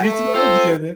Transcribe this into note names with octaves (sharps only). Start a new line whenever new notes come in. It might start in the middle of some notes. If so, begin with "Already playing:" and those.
A3
C4 F4 A4 C5